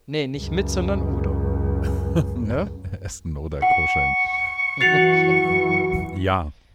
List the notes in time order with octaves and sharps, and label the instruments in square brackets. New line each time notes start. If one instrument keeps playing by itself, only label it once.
[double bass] C#2 F#2
[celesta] F#5 [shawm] C#6
[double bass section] F#2 E3 [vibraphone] F#4 F#5 [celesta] A6 C7 F7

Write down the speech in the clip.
Nee, nicht mit, sondern oder. ne? Essen oder kuscheln. ja,